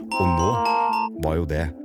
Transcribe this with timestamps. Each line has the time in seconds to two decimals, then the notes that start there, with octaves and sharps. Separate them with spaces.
0.12 C4 A#5
0.39 C6
0.53 A#3
0.65 A5
0.93 A#5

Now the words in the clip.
Og nå var jo det